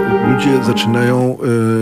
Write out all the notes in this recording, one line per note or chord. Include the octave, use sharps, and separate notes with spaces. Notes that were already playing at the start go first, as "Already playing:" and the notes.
Already playing: G3 G4 A#4
G4
D4 G#4
G#3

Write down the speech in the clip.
ludzie zaczynają